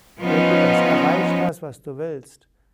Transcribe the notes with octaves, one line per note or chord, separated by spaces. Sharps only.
F3 B3 C#4 D#4